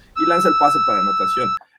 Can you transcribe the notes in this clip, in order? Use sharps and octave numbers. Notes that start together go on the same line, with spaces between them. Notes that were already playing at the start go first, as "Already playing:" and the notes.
E6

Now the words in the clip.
y lanza el pase para anotación.